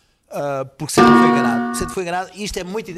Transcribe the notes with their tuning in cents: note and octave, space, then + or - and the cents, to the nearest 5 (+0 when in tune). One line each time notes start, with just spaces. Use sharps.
A#3 +40 F#4 +0